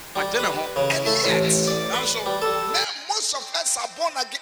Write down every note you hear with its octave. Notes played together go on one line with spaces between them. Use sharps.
G3
B4
C#3
A3
A1
D5
B4
G3
A4